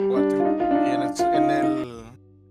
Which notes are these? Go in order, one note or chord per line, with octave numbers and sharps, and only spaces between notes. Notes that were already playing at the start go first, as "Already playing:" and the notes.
Already playing: G3
D4
F4
D#4
F4
D4
D#4
F4
D#4
D#4